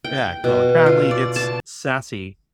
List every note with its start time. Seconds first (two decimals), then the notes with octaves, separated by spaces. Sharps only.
0.04 G5
0.44 B2
0.86 F4
1.11 D5
1.36 A5